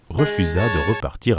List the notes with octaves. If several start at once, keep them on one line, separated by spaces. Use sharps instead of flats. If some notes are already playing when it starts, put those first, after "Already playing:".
G#3
C#5 A5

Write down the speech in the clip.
refusa de repartir